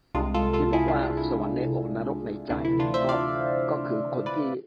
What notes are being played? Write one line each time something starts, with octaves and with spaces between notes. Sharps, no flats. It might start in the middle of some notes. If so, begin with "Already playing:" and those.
C2 C3 G#3 D4 F4
F4 A4
F4 A4
E4 G#4
D4 F4
D4 F4
E4
D2 C3 E3 A3 D4
E4
D4 F4
C5 E5
D5 F5
B4 D5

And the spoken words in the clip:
ที่บอกว่าสวรรค์ในอกนรกในใจเนี่ยก็ก็คือคนที่